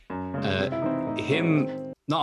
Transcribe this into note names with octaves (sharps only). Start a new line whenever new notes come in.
F#2
C#3 G#3
C3
E4
E3 C4 D#4
A2 D#4
G#3 C4 C#4 F#4
D#3 C4